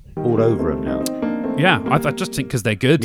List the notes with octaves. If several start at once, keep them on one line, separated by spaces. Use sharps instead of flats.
D#3 G3
G3 A#3
A3 C4
C4 D#4
C4 D#4
A#3 D4
A3 C4
G3 A#3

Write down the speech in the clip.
all over them now. Yeah, I, I just think because they're good.